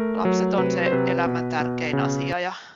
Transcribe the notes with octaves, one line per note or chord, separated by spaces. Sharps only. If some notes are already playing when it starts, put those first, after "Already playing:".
Already playing: A3 A#4
F#3
C3 B4
C5
C3 B4
B2
B2
C#3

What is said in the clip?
lapset on se elämän tärkein asia ja